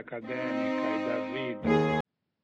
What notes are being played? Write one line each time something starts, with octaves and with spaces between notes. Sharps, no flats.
C4 D#4
D#2 G#4